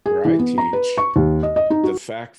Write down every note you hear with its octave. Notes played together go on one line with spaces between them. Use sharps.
G#4
E3
B3
A#5
B4
C#6
D#2
D#5
D#5
D#4
F#4